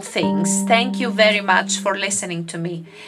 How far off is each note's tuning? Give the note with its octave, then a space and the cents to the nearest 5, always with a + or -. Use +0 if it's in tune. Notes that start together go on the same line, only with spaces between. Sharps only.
G3 +0 A#5 +0